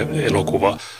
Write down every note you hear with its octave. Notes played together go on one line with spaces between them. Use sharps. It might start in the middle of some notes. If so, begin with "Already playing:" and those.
Already playing: D#2 D3
D#3
D#2
D#2